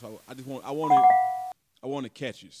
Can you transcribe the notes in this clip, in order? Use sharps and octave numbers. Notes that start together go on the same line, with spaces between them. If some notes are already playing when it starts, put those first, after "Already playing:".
B5
F#5
D6
F#5
F5